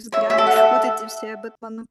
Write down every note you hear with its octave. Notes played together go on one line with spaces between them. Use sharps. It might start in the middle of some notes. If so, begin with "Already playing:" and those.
C#5 E5
E5
A4
F#5
E5